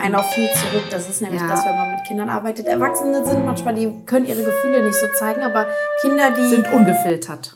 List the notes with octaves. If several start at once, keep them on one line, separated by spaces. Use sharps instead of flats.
G5
C#5
E2
C5
G5
F4 D#5
E4 A#4 C#5 F#5 B5
A2 F3 C5 G#5
C#5
D5
F5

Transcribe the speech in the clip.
einen auch viel zurück. Das ist nämlich Ja. das, wenn man mit Kindern arbeitet. Erwachsene sind manchmal, die können ihre Gefühle nicht so zeigen, aber Kinder, die sind ungefiltert.